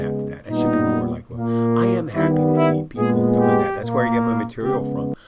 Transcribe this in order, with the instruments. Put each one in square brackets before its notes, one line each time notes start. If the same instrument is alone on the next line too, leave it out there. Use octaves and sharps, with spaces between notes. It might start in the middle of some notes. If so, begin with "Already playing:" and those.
Already playing: [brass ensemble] C#3 G#3 B3
A#2 G3 B3 D#4
A#2 A#3
D#3 G3 B3 E4
E4
A#2 G#3 B3 G#4
G4
A#2 A#3
C#3 G#3 B3 G4